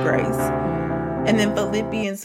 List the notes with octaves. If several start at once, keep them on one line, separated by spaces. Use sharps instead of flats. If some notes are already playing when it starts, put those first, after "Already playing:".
Already playing: C3
D2
D2
E3
D2
C3
C3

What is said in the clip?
grace and then Philippians